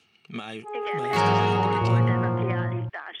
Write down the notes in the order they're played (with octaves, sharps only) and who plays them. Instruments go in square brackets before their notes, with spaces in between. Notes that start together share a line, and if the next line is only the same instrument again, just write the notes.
[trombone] G#4
[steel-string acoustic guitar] G#2 E3 F#3 [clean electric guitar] F#4 A#4
[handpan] A#2 [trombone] F3